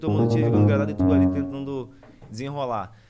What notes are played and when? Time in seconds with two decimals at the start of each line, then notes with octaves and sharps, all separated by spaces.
0.07 G#2
0.19 A#2
0.31 A#2
0.42 A#2
0.54 G#2
0.99 F#2